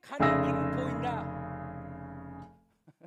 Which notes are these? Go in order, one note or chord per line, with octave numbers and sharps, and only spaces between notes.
F1 C#3 G#4 E5 E6 A#6